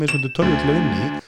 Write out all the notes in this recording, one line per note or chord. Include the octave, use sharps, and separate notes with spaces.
E7
D2